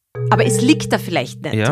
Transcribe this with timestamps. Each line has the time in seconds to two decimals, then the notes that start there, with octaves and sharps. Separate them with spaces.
0.15 B2 G#4
0.35 A4
0.45 G3
0.55 A#4